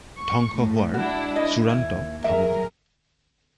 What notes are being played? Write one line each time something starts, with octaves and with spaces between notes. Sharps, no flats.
C#6
A2
G#3 D4 E4 F#4
D#5
D#2 E4
F#3 G#4 A#4 E5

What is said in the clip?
ধ্বংস হোৱাৰ চূড়ান্ত ভাৱবাণী